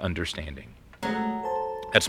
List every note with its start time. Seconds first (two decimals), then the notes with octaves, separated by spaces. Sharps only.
1.03 F#3 G#3 A3
1.43 A4 C5 A5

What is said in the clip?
understanding. That's